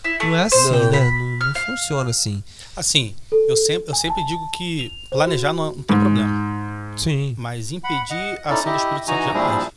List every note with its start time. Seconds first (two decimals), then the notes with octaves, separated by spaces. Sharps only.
0.04 E4
0.20 A3
0.52 C5
0.73 G5
0.93 B5
1.41 F6
1.55 F5
3.32 A4
3.93 G#5
4.10 A5
4.79 F7
5.12 C5
5.27 F#4
5.89 G#2
7.84 F#5 B5
8.10 D#5 F#5
8.50 C#4 D#4 E4 A4 D5
8.65 E4 G4 D#5
9.08 E3 D#4 F#4 G#5 A#5
9.34 A#2 F3 G3 D4 E4 G#4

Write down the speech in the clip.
Não é assim, Não. né? Não, não funciona assim. Assim, eu sempre, eu sempre digo que planejar não, não tem problema. Sim, Mas impedir a ação do Espírito Santo jamais.